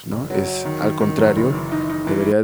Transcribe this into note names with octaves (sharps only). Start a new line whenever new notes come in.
F#1
F#3
F#3
D#3
D#3
D#3
F#2
F#1
E3
D#4
D#4
E3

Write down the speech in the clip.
¿no? Es al contrario, debería